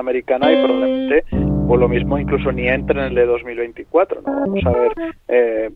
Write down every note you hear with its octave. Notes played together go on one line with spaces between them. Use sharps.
C4 C#5
C5
C2 D3
C#4
G3
F2
A4
E4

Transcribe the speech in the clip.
americana y probablemente, pues lo mismo incluso ni entre en el de 2024, ¿no? Vamos a ver, eh,